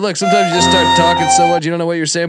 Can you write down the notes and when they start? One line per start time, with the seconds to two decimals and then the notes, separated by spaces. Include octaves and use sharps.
0.23 F5
0.55 F2 C3 F3 A#5
1.19 G5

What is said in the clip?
Look, sometimes you just start talking so much you don't know what you're saying.